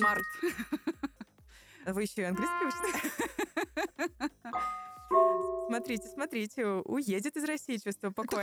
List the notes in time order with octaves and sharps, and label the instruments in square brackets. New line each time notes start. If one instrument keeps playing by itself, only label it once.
[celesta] D#6 A#6
[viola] F4
[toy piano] F#5 D#6
F#4 G4 E5